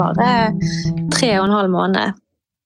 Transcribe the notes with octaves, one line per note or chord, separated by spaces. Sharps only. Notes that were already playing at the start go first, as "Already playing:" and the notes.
Already playing: E3
G3
E3
E3
E3
D4
G3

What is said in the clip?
bare tre og en halv måned.